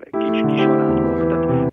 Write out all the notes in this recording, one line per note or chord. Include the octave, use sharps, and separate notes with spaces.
A3 E4 G4
A3
D3
C4 E4 G4
C4
E2
E3
E3
E3
C3